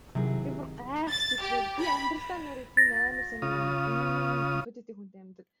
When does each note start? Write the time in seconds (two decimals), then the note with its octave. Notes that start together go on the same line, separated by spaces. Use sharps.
0.15 C3 D#3 F#3 E4 G#4
1.09 A6
1.41 G4
1.81 B5
2.77 A6 A#6
3.42 C#3 F4 D#6